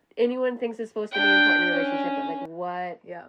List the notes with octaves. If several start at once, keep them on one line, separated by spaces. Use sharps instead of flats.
D4 G5
C#4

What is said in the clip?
anyone thinks is supposed to be important in a relationship, but like what Yeah.